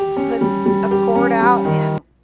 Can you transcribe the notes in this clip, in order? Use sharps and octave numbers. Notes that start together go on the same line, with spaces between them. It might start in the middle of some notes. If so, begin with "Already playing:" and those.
Already playing: G4
C#4
G3
G3
G4
C#4
G3
D#3